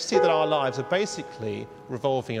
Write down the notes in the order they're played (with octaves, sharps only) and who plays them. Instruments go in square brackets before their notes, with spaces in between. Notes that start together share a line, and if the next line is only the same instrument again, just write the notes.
[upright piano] G#4 B4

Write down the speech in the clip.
see that our lives are basically revolving